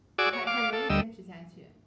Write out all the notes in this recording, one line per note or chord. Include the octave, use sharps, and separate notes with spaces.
F#4 G#4 D5 D6 E6
C#5
F5 D6
A4
D2 G3 D#5 E6